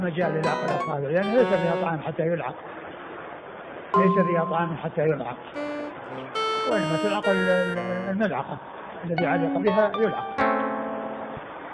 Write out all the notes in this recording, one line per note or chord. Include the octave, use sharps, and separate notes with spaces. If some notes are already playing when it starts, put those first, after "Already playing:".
G3 C4 G#4
F#3 B3 B4 D#5 E5
F4 C5
C#6
G4
F#3
F3 F#3 G4 C6
D4
C3
A4
D#4
A#4
A#2
C#4 F#5
D#5 A5 C#6
G5 D6
A3 C4 C#4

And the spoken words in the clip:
مجال للعق الأصابع لأن يعني ليس فيها طعام حتى يلعق. ليس فيها طعام حتى يلعق. وإنما تلعق الملعقة الذي علق بها يلعق.